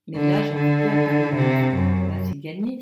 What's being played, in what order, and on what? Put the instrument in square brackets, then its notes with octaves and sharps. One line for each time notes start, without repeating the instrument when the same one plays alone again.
[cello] D3
D3
C3
F#2